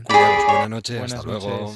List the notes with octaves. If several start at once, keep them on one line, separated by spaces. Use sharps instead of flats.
G#4 D5 B5
C#5